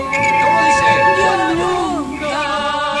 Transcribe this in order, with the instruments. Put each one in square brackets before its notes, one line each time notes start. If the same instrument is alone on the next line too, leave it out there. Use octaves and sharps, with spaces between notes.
[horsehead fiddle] C#5 A5